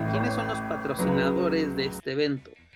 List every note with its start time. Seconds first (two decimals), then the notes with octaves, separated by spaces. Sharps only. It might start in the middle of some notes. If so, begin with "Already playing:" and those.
Already playing: A1 A2 E3 E5
0.14 C#5
0.99 C#2 C#3 F#3 B4